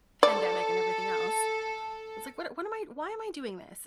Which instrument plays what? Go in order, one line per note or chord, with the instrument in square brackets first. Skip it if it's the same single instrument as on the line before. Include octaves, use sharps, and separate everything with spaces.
[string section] A4 [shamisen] D5